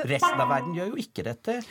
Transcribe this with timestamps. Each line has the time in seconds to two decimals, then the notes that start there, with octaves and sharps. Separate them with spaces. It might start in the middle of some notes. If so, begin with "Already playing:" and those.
0.22 F4
0.27 D#4
0.33 C#4
0.38 B3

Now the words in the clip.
Resten av verden gjør jo ikke dette.